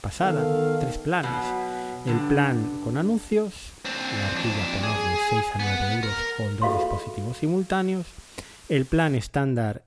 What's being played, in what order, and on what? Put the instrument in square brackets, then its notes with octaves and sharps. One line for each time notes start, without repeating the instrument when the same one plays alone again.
[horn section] D#3 B3 A4 F5
[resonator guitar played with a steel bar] B2 F#3
G2 D3
[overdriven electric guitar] C4 D4
F2 D4
G#4
B3 F#5
A#4
[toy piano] F#4 A4 E5 F5 B5 C6